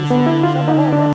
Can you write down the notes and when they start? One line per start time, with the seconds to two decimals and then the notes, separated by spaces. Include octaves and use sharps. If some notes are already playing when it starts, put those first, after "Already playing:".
Already playing: D3
0.10 B3
0.26 E4
0.43 F4
0.68 D#4
0.93 D4